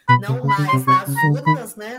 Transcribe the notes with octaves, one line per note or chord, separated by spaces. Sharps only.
B2 B5
C3
C#3
B5
D3
C6
C3
C3 C#6
C#3
A#5
D#3
D3
D#3 B5